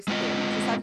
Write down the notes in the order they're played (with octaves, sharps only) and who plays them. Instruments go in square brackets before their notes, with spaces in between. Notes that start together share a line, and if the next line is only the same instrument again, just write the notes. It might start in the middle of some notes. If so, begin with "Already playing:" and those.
[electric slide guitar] G#3 B3 C4 F4 D#5